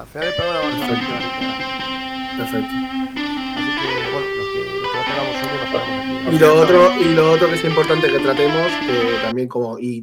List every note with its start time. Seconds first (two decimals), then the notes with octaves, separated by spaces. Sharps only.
0.22 D5
0.42 C5
0.62 D4
0.82 B3
1.01 C4
1.20 C4
1.41 C4
1.60 C4
1.80 C4
3.17 D4
3.37 C4
3.57 D4
3.77 E4
3.89 B4
3.98 A4
4.05 G4
4.84 B4
4.94 A4
5.06 C4
5.14 D4
5.34 C4
6.62 C4
6.72 B3
7.01 C4
7.31 C4
7.50 A4
7.65 A4
7.70 G4
7.82 E4
7.89 F4
8.19 D4
8.37 F4
8.48 E4
8.69 D4
8.81 D4
8.88 C4
9.01 B3
9.08 C4